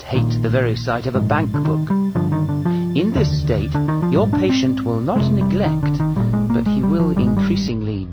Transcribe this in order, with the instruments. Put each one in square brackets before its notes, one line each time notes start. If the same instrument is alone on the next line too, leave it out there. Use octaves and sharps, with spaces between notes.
[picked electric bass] A#1 A#2 D#3
A#1 G#2
D3
D#3
G3
G1 G2 D3 F3
D#3
D3
F3
F1 D#2 D3
D3
D#3
F3
A#1 G#2 G3
D4
C4
F1 F2 C3 G#3
G3
D#3
D3
D#3
A#1 A#2 G3
G#3
A#3
G#3
G3
F3
G#1 G#2 G3
G#3
G3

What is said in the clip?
hate the very sight of a bank book. In this state, your patient will not neglect, but he will increasingly